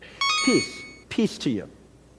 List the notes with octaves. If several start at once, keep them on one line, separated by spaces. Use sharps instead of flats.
C#6
D#6
C#7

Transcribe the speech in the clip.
Peace. Peace to you.